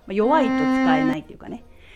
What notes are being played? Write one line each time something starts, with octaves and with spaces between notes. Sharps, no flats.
C4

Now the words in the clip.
まあ、弱いと使えないっていうかね。